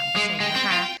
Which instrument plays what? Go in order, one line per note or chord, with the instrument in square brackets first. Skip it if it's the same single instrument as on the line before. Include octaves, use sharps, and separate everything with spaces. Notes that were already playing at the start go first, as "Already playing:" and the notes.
Already playing: [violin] F5
[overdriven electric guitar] G#3
[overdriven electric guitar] G#3 [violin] G5
[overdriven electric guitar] C4
F4